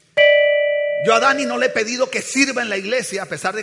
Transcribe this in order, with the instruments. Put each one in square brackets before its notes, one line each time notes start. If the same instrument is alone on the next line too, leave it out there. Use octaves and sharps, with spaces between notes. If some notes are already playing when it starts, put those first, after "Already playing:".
[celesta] D5 D#5 B6 D7 F#7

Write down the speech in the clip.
Yo a Dani no le he pedido que sirva en la iglesia, a pesar de